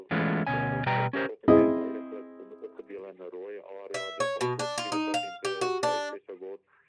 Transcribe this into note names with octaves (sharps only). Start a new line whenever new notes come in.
E3 G#3 A3 B3 C#4 F4
D2 B2 C#4 G#5
B2 G3 B4 G5 A#5
C#4 G4 A#4 C5
C4 E4 G#4 D#5
E5
C#5
B2
D4
F4
D#4
F5
G4
F#4
D4